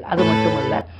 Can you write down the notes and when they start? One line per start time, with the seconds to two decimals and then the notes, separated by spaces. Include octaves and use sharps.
0.17 A2 A4 B4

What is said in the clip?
அது மட்டுமல்ல